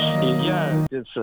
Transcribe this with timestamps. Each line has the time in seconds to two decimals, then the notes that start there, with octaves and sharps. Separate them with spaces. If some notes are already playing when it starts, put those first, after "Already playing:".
Already playing: D#3 A#3 D#5
0.09 F#3
0.40 D#4
0.69 D#3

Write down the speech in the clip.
И я,